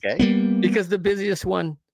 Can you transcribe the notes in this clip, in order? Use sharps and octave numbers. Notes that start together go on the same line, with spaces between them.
G3 A#3 B3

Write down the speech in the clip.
Okay. Because the busiest one